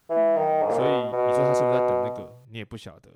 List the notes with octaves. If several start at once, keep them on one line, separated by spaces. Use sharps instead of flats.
E3
D#3
G#2
A#2
B2
B2